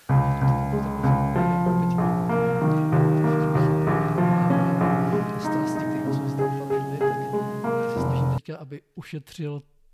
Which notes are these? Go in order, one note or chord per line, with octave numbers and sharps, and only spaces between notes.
C#2
C#2
G#3
C#2
F3
F3
A#1
A#3
D#3
D#2
A#3
D#2
A#1
F3
C#4
A#1
G#3
D#4
D#4
C#3
G#4
G#4
G#4
G#3
A#3
F1